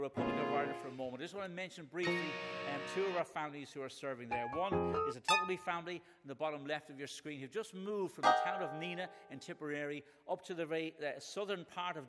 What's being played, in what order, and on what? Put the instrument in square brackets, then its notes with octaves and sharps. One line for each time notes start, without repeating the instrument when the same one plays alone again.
[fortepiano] B2 C#4 [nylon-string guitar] D#3 A3 A#3 [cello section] F4 G#4
[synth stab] F3 A#6 C#7 [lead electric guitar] F#3 D#4 [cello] A#4 C#5
[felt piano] G#5 D7
C#6
F2 G#4
A4 D#6 E6
[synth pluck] A5 D#6
[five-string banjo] G4 G#4 A#4 D#5 F#5